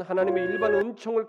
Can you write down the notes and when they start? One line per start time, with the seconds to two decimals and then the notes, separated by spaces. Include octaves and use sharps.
0.20 F4
0.27 F#4 C#5
0.61 G#4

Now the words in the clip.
하나님의 일반 은총을